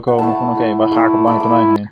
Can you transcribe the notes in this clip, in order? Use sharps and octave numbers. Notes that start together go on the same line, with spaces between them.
F#5
A3 E4 A5
A3 E4
A3 E4 D6
A3 E4 D6
D6
B5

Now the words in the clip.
komen van oké, waar ga ik op lange termijn heen?